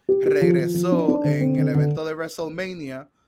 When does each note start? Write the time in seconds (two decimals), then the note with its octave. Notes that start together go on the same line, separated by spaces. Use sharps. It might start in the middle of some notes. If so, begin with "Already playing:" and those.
0.09 G4
0.26 G4
0.41 F3
0.58 F3
0.74 F3
0.92 D4
1.08 D4
1.24 D3
1.40 C4
1.58 D3
1.75 D3